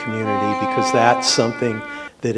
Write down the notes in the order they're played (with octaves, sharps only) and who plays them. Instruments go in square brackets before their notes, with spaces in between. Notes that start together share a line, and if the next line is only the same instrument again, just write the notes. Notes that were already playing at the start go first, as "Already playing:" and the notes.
Already playing: [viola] D4
C4
D4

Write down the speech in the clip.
community because that's something that